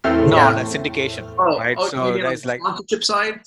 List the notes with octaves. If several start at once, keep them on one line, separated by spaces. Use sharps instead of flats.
E2 A2 A3 C4 C6 F6